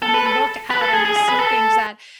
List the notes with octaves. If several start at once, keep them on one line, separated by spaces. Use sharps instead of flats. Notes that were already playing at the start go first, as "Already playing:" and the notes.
A4
B4
A4
B4
A4
G#4
G#4
G#4
B4
A4